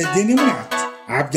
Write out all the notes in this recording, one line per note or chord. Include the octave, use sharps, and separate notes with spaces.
F#4 C#5 A5
B3 E4 A4 C#5
B3 E4 C#5 A5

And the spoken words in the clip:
الديني منعت. عبد